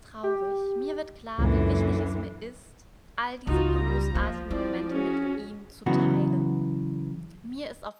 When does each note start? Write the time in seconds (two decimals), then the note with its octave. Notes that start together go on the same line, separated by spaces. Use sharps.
0.23 G4
1.38 C#2 F#2 A#2 D3 E3
3.47 C#2 D#4 F4 F#4
3.78 G3 A#5
4.15 F3 A#3
4.51 F3 C4 E4 D5
4.90 C#4 F#4 G#4
5.86 C#3 E3 F#3 B3 F#4